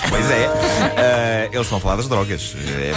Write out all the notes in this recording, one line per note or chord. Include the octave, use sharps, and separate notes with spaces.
G#2 D#3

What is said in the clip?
pois é. Ah, eles estão a falar das drogas. Uh,